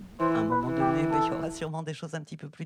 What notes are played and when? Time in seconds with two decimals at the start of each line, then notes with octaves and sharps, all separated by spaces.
0.20 E3 C5
0.50 B4
0.66 E3
0.80 G4
1.11 A4